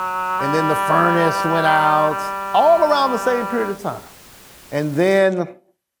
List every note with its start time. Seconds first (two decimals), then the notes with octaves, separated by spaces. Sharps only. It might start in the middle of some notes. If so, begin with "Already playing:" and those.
Already playing: F#3
0.39 G3
2.10 G3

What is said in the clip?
And then the furnace went out all around the same period of time. And then